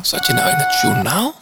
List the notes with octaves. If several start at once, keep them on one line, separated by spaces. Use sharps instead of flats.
G3 D4 F#4 F#5